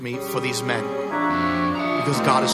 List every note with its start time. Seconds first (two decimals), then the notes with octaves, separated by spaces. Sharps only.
0.13 G3 C#4 G#4
1.11 F3 D4 F#4 C#5 E5 A#5
1.30 F2 C#6
1.75 F4 G#4 E5 A#5 C#6
2.13 G3 A3 A#3 C4 D#4